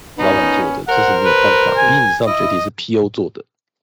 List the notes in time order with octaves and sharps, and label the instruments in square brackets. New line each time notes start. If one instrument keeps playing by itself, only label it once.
[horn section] A#2 B3 C#4 [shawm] D#4
[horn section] G3 A#4 C5 [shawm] F#5
[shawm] B4
G#5
[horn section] E4 [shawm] D#5